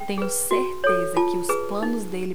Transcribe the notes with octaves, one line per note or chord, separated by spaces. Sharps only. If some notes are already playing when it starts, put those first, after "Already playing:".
Already playing: G5
G#4 B4
F#4
A4 C#5
F4 A5
G#4 B4
D#4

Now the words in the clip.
tenho certeza que os planos dele